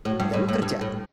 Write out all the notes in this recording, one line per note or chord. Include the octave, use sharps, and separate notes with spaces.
A2
G2
A2
A2
G2
A2